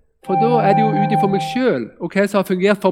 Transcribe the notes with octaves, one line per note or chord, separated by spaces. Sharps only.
D#3 E3 D4 C5 G5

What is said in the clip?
For da er det jo ut ifra meg sjøl og hva som har fungert for